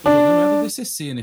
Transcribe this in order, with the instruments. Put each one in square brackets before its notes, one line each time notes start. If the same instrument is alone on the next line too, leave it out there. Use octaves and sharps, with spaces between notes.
[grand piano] D4